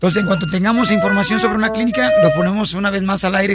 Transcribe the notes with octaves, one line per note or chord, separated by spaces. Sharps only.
F6
E5
B4
F#4
A3
D#5